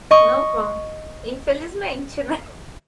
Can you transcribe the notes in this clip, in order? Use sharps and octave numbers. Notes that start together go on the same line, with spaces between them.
D#5 C#6